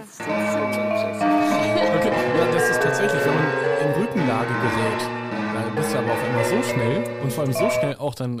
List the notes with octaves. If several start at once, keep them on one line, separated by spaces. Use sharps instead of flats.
A2
G#2 D#5
D#5
E5
G2 F5
G#2 D#5
G#2 C5
B2
A#2 B4
A#2 A#4
A#2 A4
B2
C3 G#4
C#3 G#4
A#2
B2
C3 A4
C#3 A#4
C3
B2
A#2
G#2
A2
B2
A#2
G#2
G#2 A#4
A2 B4
A#2 C#5
D5
E5
B2 D#5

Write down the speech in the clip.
Sonst sitzt es irgendwann am Scheiße. Okay, ja, das ist tatsächlich, wenn man in Rückenlage gerät, da bist du aber auf einmal so schnell und vor allem so schnell auch dann,